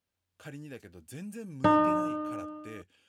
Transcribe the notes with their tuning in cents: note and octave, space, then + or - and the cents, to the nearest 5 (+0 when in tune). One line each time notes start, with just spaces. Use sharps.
D#4 -35